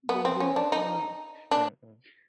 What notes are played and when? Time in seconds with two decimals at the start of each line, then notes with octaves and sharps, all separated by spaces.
0.09 B3
0.25 C4
0.40 C#4
0.56 D4
0.72 D#4
1.51 D4